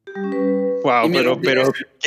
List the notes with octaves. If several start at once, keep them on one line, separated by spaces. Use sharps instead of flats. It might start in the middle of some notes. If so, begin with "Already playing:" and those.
G4
G3
C#4
B4